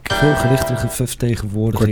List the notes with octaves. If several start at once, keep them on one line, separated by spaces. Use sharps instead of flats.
G3 A#3 C4 D4 E4 G6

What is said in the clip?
Veel gerichtere vertegenwoordiging.